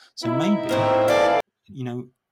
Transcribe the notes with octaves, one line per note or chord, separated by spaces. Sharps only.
B3 D#4 E4
A2 C4 A#4
E3 A4 D5 F5